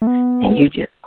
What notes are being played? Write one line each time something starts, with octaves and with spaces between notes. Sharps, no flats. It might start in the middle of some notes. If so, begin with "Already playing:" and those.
A3
B3